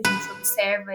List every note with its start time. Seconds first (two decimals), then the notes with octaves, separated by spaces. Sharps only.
0.05 B4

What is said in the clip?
a gente observa,